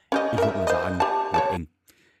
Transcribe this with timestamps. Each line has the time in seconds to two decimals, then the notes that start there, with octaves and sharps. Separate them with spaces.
0.12 C#4 G4 D#5
0.38 A#4 E5
0.67 C5 D#5
1.00 G4 A5
1.34 C#5 D5 A5